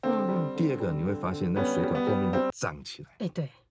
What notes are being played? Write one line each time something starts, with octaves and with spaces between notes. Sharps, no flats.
D3 C4
G3
D3
G3
D3
D3
G3 B3 C#4
G3
B3
G3
G3 C4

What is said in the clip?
嗯哼。第二个你会发现那个水管后面会胀起来，哎，对，